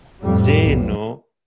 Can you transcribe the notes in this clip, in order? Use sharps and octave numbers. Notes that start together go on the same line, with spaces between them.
F2 A2 G3
B1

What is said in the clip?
lleno